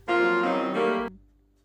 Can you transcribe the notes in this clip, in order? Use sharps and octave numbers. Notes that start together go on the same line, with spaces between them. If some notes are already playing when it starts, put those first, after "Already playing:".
F3 A#3 C4 F4
D#3 E3 F#3 C4 C#4 D#4
G3 A3 A#3